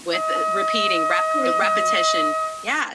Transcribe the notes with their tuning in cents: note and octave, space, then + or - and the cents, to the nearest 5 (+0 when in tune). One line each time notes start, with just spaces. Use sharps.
D#5 +35